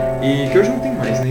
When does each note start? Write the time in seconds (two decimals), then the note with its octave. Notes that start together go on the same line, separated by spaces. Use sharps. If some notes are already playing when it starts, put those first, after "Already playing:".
Already playing: C3 F#3 A3
0.46 C3 F#3 A3
1.03 C3 F#3 A3